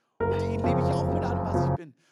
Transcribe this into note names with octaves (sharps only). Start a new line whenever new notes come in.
F#1 A#4
F2 C#3 F3
F#1
C#3 F3